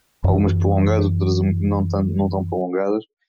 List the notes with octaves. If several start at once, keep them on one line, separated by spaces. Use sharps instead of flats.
F#2 E3